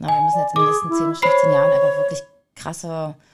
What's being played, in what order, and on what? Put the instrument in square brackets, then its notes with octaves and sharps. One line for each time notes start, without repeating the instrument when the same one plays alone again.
[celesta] G#5
[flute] D5
[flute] G#4 [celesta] D6
[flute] E4
[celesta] C5 B5 C7 [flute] C#5